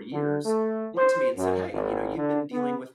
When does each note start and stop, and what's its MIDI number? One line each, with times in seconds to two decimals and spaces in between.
0.13 0.39 50
0.46 0.89 57
0.97 1.29 72
1.37 1.64 42
1.73 2.14 32
2.17 2.40 50
2.52 2.77 59